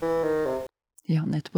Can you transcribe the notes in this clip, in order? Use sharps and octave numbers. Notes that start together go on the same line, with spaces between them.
E3
D#3
C3